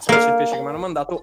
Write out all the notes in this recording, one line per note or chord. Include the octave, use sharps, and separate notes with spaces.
A#3 F5